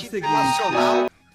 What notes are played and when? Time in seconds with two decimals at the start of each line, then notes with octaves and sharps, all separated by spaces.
0.24 G5 A#5 D#6
0.72 B3 F#4 D5 E5 G#5